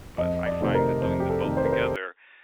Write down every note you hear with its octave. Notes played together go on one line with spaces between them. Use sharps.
F2 D#5
D5
C3 D#3 A3 C5
A#4
F2 C5
G4
A4
C3 D#3 A3
C5
A#4
C5